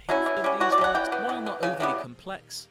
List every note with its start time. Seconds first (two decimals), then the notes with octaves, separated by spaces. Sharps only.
0.09 F#3 C#4 E4
0.26 E3
0.44 G3 C#4
0.60 E3 F#4
0.72 D5
0.78 G3
0.81 C#4 F#5
0.95 E3 G5
1.12 B3
1.29 E3
1.46 B3
1.63 C#3
1.80 E3 G3 B3